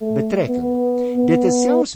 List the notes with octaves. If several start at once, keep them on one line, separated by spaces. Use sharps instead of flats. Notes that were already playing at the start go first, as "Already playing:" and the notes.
Already playing: A3
B3
B3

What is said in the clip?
betrekking. Dit is selfs